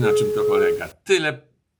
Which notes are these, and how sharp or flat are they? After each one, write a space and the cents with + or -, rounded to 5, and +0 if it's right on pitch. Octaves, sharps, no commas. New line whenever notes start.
G#4 +35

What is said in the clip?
na czym to polega. Tyle